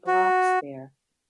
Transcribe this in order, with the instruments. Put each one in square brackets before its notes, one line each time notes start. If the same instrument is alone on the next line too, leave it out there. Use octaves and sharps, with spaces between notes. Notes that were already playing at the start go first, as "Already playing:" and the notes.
[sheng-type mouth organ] F#4